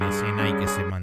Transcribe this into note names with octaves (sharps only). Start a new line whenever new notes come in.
G2 G#4
G3 C#4 G#4
G#4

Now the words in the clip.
escena y que se